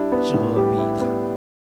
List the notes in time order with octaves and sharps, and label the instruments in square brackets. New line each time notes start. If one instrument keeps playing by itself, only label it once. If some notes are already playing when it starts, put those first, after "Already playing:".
Already playing: [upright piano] G3 E4 [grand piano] D4
[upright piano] B3
A2
[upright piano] G3 [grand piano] G4
[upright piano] E4
B3